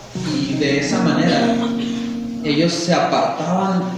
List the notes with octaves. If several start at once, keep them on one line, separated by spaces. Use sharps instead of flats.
C2 C3 D#3 F#3
C4
D#4
C#4
A#3
C4
A#3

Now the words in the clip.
Y de esa manera ellos se apartaban